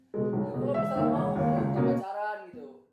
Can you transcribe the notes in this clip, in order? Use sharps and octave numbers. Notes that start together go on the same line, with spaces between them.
B2 G#3
B1
B2 G#3
E1 E5
D#2 D#3 A#3
E1 C#5
D#2 D#3 A#3
C#2
B2 A#3 C#4